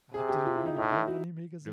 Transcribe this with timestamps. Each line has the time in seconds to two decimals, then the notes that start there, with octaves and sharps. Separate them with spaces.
0.14 C3 G#4
0.29 G4
0.46 F4
0.56 E4
0.66 D#4
0.76 A2 D#4
0.92 E4
1.07 F#4